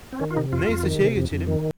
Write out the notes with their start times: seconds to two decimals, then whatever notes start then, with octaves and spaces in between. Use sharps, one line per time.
0.13 C4
0.20 D#3 C#4
0.31 F4
0.36 C3 D#4
0.52 F2 F4
0.69 F2
0.83 D#3
1.00 C3
1.16 F2
1.31 F2
1.47 D#3